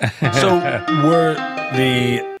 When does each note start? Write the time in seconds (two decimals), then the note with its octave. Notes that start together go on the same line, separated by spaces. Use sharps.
0.24 F3
0.49 F4
0.88 D#4
1.12 F5
1.37 C4
1.57 D#5
1.74 G4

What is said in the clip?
So were the